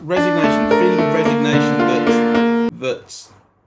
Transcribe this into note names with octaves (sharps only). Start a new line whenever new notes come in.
D4
A3
A#4
A3
A#3
D3
F4
A#3
A#3